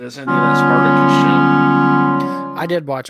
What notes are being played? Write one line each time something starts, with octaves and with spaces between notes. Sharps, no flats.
D3 F#3 G3 B3 C#4 F4